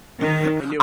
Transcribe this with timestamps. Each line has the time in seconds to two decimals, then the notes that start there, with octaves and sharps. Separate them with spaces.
0.20 D#3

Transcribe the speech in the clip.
I knew it.